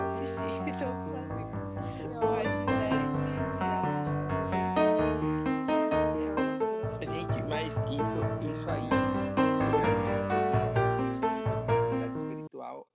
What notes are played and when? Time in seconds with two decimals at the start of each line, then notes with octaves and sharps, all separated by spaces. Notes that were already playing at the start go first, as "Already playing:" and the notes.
Already playing: F#2 G4
0.14 A#3
0.37 F#2
0.60 F#3
0.83 F#2
1.06 D#3
1.30 A1
1.53 G2
1.76 A1
1.99 D#3
2.21 A1 A3 A4
2.44 G2 D4 D5
2.67 A1 C4 C5
2.91 D3 C4 C5
3.14 G1
3.37 F#2
3.61 F#3
3.83 D3
4.06 G1
4.29 F#2
4.52 F#3
4.76 A3 D#4 D#5
4.99 D#2
5.22 D#3
5.46 C4
5.68 A3 D#4 D#5
5.91 D#2 D#4 D#5
6.15 D#3
6.37 C4 C5
6.60 A3 A4
6.83 A#1
7.06 A2 G4
7.29 A#1
7.52 A3 A4
7.76 A#1
7.99 A2 A3 A4
8.22 A#1
8.45 D#3
8.68 A1
8.91 G2 C4 C5
9.14 G3
9.37 D#3 C4 C5
9.60 A1
9.73 A4
9.84 G2 A#3 A#4
10.07 G3
10.30 A3 F#4
10.54 A#1
10.76 A#2 G4
10.99 C4
11.22 A3 A4
11.46 A#1
11.68 A#2 A#3 A#4
11.92 C4
12.15 D#3